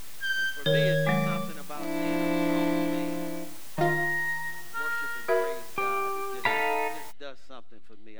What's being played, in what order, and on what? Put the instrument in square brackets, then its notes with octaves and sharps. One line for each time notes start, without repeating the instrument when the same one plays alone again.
[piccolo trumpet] G6
[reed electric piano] D#3 [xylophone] A#4 C#5 [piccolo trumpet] G#6
[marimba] F#3 G#3 [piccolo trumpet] D6
[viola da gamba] F3 D4 E4
[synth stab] D#3 F4 [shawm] A#5
[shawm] A#4
[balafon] F#4 A#4 E5 [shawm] B5
[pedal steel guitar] G4
D#4 A4 F5 B5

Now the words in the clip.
And for me, it's just something about seeing a strong man worship and praise God. It just it, just does something for me.